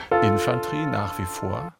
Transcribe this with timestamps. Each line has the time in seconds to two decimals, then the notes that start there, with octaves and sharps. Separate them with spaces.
0.11 F4 A4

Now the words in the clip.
Infanterie nach wie vor.